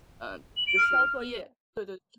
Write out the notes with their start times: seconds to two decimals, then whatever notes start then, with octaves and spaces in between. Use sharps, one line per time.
0.57 F#7
0.67 D7
0.78 F6